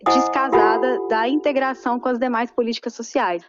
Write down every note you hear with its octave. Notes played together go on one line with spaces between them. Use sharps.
E4 C5 D#5 F#5 G#5 D#6
F4 G4 A4 F#5 G#5 B5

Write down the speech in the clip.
descasada da integração com as demais políticas sociais.